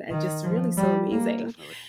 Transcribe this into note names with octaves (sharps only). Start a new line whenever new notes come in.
D#3
F3
G3
A#3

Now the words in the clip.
and just really so amazing. definitely.